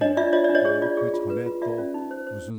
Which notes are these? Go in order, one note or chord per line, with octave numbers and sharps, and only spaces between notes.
D4 C#5 D#5
F4 D5 E5
F4 C#5 D#5
D5 E5
D4
C#5 D#5
G#4 C#5
F4 D5
G#4
F4
B4
F4
F4 D5 E5
C#4
D#4
C5
C5